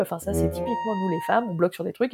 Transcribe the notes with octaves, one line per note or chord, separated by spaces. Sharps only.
E2
F3
A#5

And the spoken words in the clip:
Enfin, ça, c'est typiquement nous les femmes, on bloque sur des trucs.